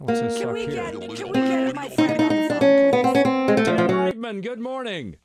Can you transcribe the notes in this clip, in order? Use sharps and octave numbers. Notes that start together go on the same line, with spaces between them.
A#3
C4
D#4
D#4
D#4
D#4
D4
C#4
B3
C4
C#4
C4
G#3
A3
F3
F3
F#3